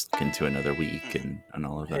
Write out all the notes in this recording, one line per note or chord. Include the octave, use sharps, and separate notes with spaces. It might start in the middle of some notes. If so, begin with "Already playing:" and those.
D4 E4 E5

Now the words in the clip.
into another week and, and all of that.